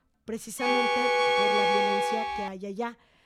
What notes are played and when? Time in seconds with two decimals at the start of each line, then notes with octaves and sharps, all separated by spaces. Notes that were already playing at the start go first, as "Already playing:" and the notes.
0.60 G4 B4 G#5 C#6